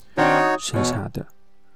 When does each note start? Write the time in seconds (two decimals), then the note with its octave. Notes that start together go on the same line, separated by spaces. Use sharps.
0.18 D#3 C4 D4 D#4 F#4 C#5
0.37 D#6
0.74 E2 B2 C#5